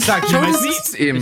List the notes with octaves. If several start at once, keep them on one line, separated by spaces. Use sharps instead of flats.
C#5
G#4
C#5
B5
D#5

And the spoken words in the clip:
Sag schau, das ist eben.